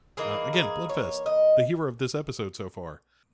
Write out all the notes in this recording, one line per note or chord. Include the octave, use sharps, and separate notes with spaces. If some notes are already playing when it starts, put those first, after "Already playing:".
E3 A#3 D#4 G#4
G#4
C#5
D#5